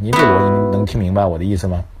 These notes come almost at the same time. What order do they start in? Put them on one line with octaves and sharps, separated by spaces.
B3 E4 F#4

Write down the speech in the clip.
您这逻辑您能听明白我的意思吗？